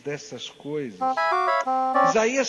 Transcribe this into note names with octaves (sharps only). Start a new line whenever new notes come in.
C4
E5 G#5 B5
F#4 F5 D6
C#5 E5 F5 B5
C4
C4 C#4 D5